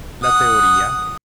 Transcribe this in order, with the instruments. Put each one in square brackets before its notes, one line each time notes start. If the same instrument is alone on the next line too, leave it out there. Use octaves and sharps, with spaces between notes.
[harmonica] F#5 D#6